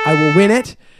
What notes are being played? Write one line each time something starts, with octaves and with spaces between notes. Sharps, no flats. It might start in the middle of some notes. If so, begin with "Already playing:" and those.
Already playing: A4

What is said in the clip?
I will win it.